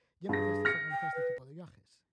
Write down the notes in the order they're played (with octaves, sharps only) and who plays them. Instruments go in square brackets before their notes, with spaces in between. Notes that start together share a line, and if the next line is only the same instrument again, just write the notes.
[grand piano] G2 A#6 [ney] G#4
[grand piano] F6 A#6 C#7
[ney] G5
B4